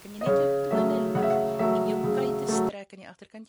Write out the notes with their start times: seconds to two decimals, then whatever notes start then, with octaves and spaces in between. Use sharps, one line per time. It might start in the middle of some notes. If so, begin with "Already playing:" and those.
0.21 D#5
0.26 C#3 C#5
0.71 F#3 A3 E5
1.15 C#3 F#5
1.22 E5
1.30 F#5
1.59 F#3 A3 E5
2.04 C#3
2.48 F#3 A3